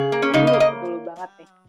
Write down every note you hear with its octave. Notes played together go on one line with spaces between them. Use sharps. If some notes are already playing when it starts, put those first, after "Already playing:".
Already playing: C#3 G#4
A#3
C#4
C#3 D#4
D#5
A#3
D#5